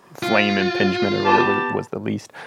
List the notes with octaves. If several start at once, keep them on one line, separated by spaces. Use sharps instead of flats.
F4
B3 G4 A5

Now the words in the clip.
flame impingement or whatever was the least.